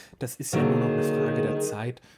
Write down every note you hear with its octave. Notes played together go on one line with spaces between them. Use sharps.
D3 D#3 F#3 A#3 G#4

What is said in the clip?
das ist ja nur noch eine Frage der Zeit,